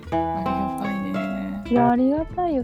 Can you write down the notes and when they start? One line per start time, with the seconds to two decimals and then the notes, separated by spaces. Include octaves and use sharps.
0.12 E3
0.46 C4
0.84 C#5
1.14 E5 F5
1.76 C3